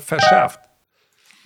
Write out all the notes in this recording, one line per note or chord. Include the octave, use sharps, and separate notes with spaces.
D#5 F#5 G5